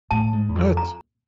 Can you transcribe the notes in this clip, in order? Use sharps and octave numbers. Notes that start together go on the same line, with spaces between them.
A2 A5
G#2
E2
F2
A#5